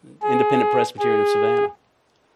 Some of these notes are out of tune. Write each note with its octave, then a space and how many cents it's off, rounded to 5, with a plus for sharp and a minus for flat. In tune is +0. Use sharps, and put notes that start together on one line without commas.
G#4 +20
G#4 -20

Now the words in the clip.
Independent Presbyterian of Savannah.